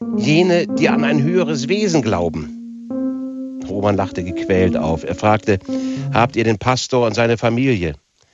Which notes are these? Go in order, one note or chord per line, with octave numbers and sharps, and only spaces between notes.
A#3
G#3
C4
A#3
G#3
A#3
C4
C#4
E4
A#3
C#4
C4
C#3